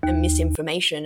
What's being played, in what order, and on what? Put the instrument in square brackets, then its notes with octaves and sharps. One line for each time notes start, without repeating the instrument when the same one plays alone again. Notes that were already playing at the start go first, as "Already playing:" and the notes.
[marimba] D#2